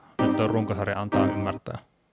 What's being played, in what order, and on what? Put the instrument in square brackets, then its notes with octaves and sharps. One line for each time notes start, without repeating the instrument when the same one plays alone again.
[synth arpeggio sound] G#2 G3 C4 D#4 G4
G#2 G3 C4 D#4 G4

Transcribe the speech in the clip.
nyt tuo runkosarja antaa ymmärtää.